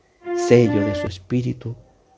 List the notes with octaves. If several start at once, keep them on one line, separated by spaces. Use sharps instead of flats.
F4
D4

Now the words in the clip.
sello de su espíritu